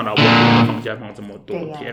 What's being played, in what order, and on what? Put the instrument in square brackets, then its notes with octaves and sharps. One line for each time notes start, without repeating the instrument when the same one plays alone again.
[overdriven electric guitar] A#2 D3